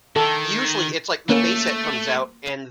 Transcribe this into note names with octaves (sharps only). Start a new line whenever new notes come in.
D#3 A4
A3 A#3 C#4